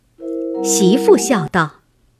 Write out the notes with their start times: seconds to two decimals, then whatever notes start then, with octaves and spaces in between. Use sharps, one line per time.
0.18 E4 A#4 C5 E5
0.54 G3 C4 E4 A#4 F#5 A#5
1.14 A3 A#3 F4 G4 F#5 G#5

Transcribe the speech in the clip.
媳妇笑道